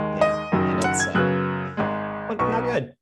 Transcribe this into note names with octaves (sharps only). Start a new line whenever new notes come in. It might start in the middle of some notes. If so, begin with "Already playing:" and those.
Already playing: D#2 D#3 G#3
D#5
F#1 F#2 D#3 F#3
F#5
G#6
F#2 C#3 F#3 B3 F#6
G#1 G#2 G#3
B1 B2 B3 C#6